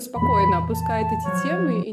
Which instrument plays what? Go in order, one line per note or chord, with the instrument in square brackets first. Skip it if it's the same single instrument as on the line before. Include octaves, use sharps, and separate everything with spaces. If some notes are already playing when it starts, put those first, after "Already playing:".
[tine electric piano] F2 A#2 E3 [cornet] B5
[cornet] A5
[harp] F3 F#3 [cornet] C#5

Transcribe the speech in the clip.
спокойно опускает эти темы и